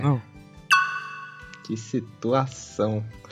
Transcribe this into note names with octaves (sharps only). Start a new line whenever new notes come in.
C#6 F#6 E7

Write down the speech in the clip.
não? Que situação.